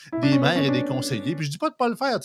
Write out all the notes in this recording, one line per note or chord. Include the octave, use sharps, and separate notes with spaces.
E4
D4
C#4
B3
C#4
D4